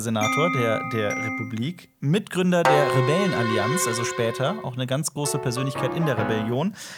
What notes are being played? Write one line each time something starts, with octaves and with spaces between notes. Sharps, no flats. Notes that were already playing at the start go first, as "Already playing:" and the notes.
C4 D#6 C7 D7
C7
C3 F#4 C5
F#4 A4 E5 A5
D5 C#6
C#2 C#3 D#4 F4 G#5 D6
D5 D#5 G#5 C6
B1 C3 B3 G#4 C#5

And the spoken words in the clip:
Senator der, der Republik, Mitgründer der Rebellenallianz, also später auch eine ganz große Persönlichkeit in der Rebellion,